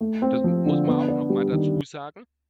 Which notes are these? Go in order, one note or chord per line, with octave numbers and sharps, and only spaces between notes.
A3
C4
F3
D3
B3
D4
G3
D#3